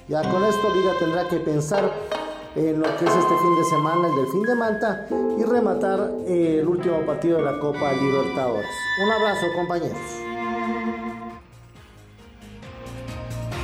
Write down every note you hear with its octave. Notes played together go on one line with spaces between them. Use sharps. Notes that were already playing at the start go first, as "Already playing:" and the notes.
C2 C5 F#5 C#6
G#3 A#4
D#4 D#5
E3 F3 D5
G#3 A3 B3 C6
G#6
B3 E4 G4 A4 C5 G#5
C2 F#4
C4 E4 D#5
F#1 B1 C#3 D4 C#6
G1 C3 F3 F#3 F#5 B5 D6
B5 A6
A#3 F4